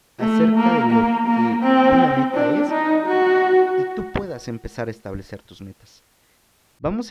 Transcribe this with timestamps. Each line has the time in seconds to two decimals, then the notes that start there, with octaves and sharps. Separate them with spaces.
0.20 A3
0.56 A#3
0.91 A#3
1.27 A#3
1.63 C4
2.34 D4
2.70 D#4
3.06 F#4